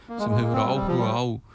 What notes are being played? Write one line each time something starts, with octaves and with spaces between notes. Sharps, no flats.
A#3
G#3
G#3
A#3
C4
G3
G3
F3
G3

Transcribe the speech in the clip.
sem hefur áhuga á